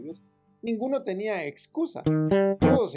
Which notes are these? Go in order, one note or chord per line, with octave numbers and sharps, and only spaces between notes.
D#3
G3
F2 D#3 B3 C4